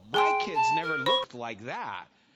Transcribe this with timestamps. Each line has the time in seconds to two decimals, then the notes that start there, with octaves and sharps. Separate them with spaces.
0.14 G#4 G5 G#5 C6
0.55 A5
0.82 A#4
1.06 C5 B5 C#6